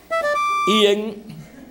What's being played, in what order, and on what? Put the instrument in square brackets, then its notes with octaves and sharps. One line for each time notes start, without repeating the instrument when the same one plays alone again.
[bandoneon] E5
D5
D6